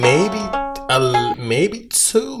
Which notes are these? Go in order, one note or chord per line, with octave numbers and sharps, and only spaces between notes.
F#3 A3 A#3 C#4
C#4
E5
G#4 G#5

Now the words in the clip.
maybe, uh, maybe two.